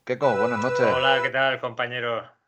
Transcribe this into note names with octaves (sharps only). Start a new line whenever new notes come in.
B4 E6